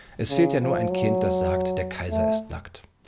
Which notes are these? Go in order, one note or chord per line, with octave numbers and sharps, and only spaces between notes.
C#3
F3
F#3
A3